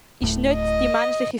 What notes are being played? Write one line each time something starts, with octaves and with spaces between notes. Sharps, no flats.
D1 A2
D#5